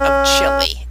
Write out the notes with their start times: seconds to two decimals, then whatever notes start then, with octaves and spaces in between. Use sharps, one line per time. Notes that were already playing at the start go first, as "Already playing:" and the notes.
Already playing: C#4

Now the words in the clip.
of Chile